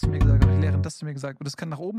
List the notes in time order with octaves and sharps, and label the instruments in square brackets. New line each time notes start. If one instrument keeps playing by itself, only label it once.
[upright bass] F#2
G#1
F#2